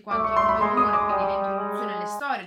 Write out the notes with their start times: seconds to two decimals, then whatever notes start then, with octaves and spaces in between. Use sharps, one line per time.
0.11 A3 D6
0.24 C#6
0.36 C6
0.49 B5
0.61 G#3 C6
0.77 D#6
0.93 D6
1.09 G3 D#6
1.58 G#3